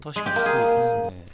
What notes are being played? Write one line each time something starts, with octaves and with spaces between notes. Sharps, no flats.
G#3
G4
A#3
G#4